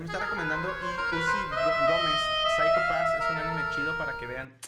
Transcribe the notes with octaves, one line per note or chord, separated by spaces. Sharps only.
G#4
A#4
B4
C5
C#5
C5
A#4
B4
C5
D#5
E5
E5
D#5
E5
E5
F5
E5
E5
A#4
A4
A#4